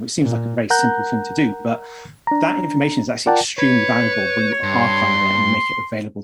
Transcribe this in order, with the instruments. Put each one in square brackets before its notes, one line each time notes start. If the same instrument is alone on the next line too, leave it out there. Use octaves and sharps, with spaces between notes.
[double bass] A#2
[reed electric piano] A#4 F#5 A#5 F#6 G6
D4 A#5
F4 A#4 D5 F#5 G5 A5
[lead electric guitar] B4 [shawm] C#5
[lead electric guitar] G2 [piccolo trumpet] C6